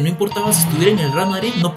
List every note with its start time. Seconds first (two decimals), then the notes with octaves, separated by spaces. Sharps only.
0.32 A#5
0.46 E3 G3
0.67 C2
0.98 A#5
1.42 B3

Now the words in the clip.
no importaba si estuviera en el Real Madrid, no